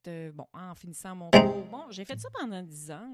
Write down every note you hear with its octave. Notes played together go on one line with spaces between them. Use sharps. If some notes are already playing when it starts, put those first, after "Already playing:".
C3 G#3 C4 D#4